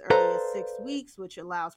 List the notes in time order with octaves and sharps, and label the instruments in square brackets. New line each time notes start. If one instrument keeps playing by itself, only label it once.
[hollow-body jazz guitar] A4 B4 C5 D5 F5 A#5